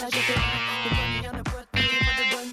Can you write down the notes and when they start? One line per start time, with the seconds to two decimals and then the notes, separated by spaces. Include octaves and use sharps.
0.13 A#2
1.77 C4